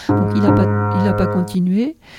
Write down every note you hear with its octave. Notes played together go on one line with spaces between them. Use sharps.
G#2
G#2